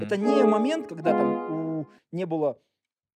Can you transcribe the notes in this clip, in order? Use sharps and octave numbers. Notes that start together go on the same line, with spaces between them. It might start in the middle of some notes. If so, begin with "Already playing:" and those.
A3 D4 G#4
G#3 B3 F4